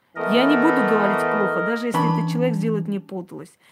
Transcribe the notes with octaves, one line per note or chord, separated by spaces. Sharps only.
E3 A3 B3 A#4 D#5
E3 C#4 D4 B5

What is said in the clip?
я не буду говорить плохо, даже если этот человек сделает мне подлость.